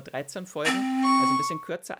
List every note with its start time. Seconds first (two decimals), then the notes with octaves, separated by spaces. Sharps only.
0.66 C4
1.03 C#6